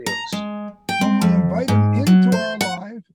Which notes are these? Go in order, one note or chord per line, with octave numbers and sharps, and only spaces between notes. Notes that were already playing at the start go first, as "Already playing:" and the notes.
A#5
G#3
G5
C4
F2
G#2
F#3
C5
F#5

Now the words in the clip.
Dios. when we invite him into our life